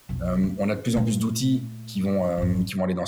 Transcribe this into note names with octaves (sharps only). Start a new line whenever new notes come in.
B1 F2
D2 E3
A#2 A3
G#1 F2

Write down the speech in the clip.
Euh, on a de plus en plus d'outils qui vont euh, qui vont aller dans